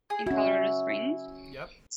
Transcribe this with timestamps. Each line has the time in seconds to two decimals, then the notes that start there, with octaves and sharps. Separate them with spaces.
0.10 G#4
0.27 C#4 E4 F#4